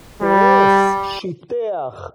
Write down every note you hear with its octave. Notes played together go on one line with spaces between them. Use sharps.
G3